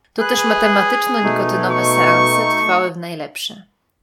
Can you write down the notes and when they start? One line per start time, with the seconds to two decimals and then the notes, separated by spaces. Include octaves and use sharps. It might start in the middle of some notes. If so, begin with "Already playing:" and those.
0.21 G#4 B4 F#6
1.23 B2 A3 D#4
1.72 C#6